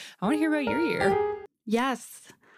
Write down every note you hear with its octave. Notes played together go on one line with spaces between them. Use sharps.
G#4
A#4
G4
G#4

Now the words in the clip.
I want to hear about your year. Yes.